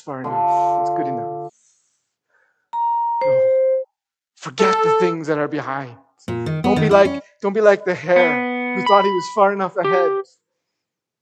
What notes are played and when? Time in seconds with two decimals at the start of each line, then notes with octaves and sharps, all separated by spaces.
0.24 D3 F4 D5
2.73 A#5
3.21 C5
4.58 A4
6.28 A#2
6.46 D#3
6.64 B3
6.76 D#3
6.91 E4
7.05 C#4
8.16 B3
8.86 B5
9.85 G4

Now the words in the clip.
far enough. That's good enough. No. Forget the things that are behind. Don't be like, don't be like the hare who thought he was far enough ahead.